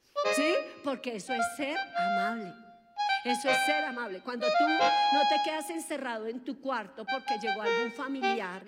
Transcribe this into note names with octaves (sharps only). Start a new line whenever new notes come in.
D5
G#4 C5 D#5
G5
F5
G5
F5
G#5
G5
G#5
C5 D#5 G5
D#5
F5
G5
C5 F5 G#5
G5
G#5
G5
A#4
G4